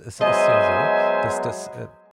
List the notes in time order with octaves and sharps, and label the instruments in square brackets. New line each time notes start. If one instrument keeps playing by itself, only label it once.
[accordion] F#3 G#3 B3 [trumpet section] C5 E5 G#5 [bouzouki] D#5